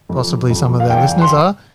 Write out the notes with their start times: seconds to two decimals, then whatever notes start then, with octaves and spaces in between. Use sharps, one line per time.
0.09 F2
0.50 F2
0.80 F5
0.90 E2 G5
1.22 C6